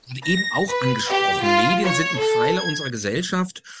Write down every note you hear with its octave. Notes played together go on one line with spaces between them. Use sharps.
A#6
B4
G4
F4
C#5
A4
G#6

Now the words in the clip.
Eben auch angesprochen, Medien sind ein Pfeiler unserer Gesellschaft